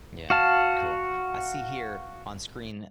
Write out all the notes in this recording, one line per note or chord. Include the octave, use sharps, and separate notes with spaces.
F#4 F5 A5